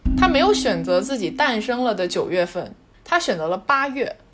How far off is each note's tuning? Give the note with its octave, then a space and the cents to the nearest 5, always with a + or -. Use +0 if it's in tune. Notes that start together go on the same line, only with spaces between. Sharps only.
C4 +0 D#4 +15